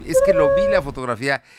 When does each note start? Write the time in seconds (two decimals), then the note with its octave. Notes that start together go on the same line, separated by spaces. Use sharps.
0.13 C5
0.20 C#5
0.27 D5
0.33 C#5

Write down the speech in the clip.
Es que lo vi la fotografía,